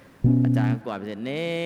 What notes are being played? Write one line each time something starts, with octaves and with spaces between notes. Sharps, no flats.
B2 B3 C#4